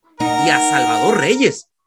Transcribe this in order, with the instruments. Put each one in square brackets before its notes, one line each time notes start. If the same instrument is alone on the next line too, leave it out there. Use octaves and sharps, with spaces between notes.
[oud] D#4 [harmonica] A#4 [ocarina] F#5